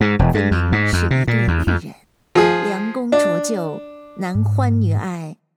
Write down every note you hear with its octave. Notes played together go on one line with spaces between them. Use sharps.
G#2
E1
G2
F2
G#2
F2
C3
A#2
E2
F2
F3 G#4
D4
G#2